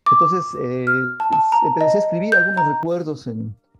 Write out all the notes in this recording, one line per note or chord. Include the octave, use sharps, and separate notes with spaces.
D6
F6
A5
A5
A#5
D#5
G6
A#5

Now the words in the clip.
Entonces empecé a escribir algunos recuerdos en,